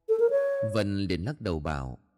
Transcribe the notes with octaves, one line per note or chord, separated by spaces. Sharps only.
A4
A#4
C#5